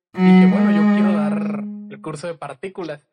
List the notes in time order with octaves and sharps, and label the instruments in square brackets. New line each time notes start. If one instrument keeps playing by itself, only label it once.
[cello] F#3
G#3